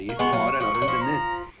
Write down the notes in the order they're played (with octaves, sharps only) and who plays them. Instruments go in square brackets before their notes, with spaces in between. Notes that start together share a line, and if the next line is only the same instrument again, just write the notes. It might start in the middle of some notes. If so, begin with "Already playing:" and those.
[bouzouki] A#3
[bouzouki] G#3 B3 [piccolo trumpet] C#6
[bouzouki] F#3 A#3
[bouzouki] F3 [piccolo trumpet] C#6
[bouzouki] D#3
F#3
F3
[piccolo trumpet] A#5